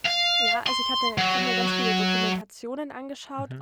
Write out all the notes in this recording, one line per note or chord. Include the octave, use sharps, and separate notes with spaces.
F5
C6
F#3